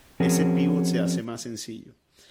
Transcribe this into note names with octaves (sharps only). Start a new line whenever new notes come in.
F3 C4 C#4 F#4 G#4 A#4